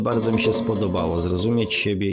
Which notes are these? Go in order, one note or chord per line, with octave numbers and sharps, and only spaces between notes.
F2 A#3 C#4
A3 C4
F2 A#3
A3 C4
F2 A#3 C#4
F#3
C#3 A#3 C#4
C#3
F2
F2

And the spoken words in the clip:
bardzo mi się spodobało zrozumieć siebie